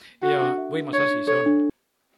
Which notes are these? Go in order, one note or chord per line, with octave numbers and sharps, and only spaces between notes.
F#4 A4
D4
E5
D4
D4 C#5
D4
A4 C#5
D4